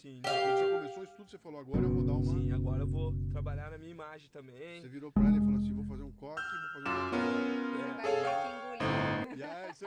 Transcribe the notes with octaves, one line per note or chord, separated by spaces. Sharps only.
G4 F5
F#1 F#2 B2
F1 G#3
E6 F6 G6
F#2 F4 D6 E7
B3 C#4 F4 A#4
G#4 A4 C#5 F5
C#5 F5 G5 C#6
G1 A2 C4 D#4